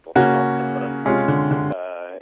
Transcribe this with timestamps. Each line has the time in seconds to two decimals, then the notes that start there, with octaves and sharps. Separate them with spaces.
0.15 C#3 A#3 C#4 F#4
1.05 C3 G#3 C#4 F4
1.28 D3
1.51 D3